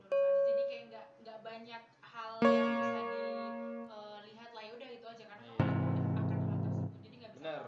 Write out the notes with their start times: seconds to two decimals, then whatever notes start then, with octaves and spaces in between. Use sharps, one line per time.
0.12 C#5
2.42 A#3 C#5
5.59 G#2 C3 E3